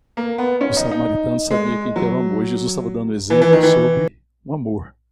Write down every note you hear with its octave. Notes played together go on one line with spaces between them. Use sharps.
A#3
B3
C#4
D#4
D#4
G#3
F#3
E3
E3
D#3
E3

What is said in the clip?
O samaritano sabia quem que era o amor. Jesus estava dando exemplo sobre o amor.